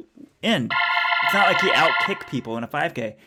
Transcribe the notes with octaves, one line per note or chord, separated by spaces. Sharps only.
F5 A5 B5 C6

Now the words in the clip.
end. It's not like he outkicked people in a 5K.